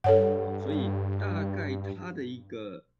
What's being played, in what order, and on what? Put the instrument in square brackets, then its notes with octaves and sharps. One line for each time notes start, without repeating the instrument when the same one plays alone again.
[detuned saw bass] G2 [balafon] A4 C#5 F#5